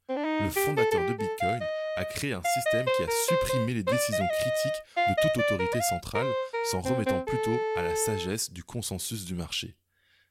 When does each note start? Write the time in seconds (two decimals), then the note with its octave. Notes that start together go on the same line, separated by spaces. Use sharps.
0.09 C4
0.16 D4
0.24 D#4
0.56 G4
0.77 A4
0.91 A4
0.98 G4
1.19 A4
1.40 F5
1.61 D#5
2.45 F5
2.66 D#5
2.86 C5
3.08 A#4
3.28 C5
3.49 C5
3.87 C5
3.92 D5
4.12 D#5
4.21 F5
4.30 D#5
4.97 F5
5.17 D#5
5.39 D5
5.59 A#4
5.74 D#5
5.80 F5
6.15 A#4
6.22 C5
6.53 A#4
6.85 C4
7.06 C4
7.27 A4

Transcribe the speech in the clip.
Le fondateur de Bitcoin a créé un système qui a supprimé les décisions critiques de toute autorité centrale, s'en remettant plutôt à la sagesse du consensus du marché.